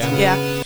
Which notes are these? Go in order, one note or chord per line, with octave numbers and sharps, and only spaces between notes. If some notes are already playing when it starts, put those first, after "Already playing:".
Already playing: C#3 B3
C#3